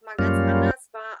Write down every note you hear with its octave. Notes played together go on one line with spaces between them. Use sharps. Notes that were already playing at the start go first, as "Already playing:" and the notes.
F#2 G3 A#3 C#4 F4